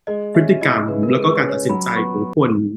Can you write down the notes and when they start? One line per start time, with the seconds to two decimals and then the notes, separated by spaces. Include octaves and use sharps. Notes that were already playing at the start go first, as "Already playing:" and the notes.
0.07 G#3 D#5
0.35 C#4 E5
0.51 E5
0.61 E4 D#5
0.88 C#3 B4
1.03 A#4
1.08 B4
1.15 G#3
1.29 B4
1.42 C#4
1.49 C#5
1.69 F#3 B5
1.88 B5
1.96 B3 C#6